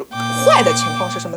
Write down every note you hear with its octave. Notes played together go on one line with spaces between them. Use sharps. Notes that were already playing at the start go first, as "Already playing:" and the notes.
A#2 G5 D6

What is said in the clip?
坏的情况是什么？